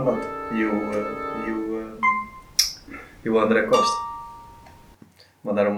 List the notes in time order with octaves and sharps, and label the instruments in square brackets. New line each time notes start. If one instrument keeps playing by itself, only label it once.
[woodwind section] D#3 G3 C#4 G#4 A4
[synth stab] C6
[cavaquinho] A#5 D6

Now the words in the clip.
nota. E o, eh, e, o, eh, e o André Costa. Mandaram-me